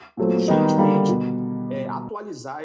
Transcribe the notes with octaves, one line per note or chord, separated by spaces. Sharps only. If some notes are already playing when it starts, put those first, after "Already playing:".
A#2 F#3 A3 C4
D#3 G3 B3 D#4
D3 G3 A#3
B2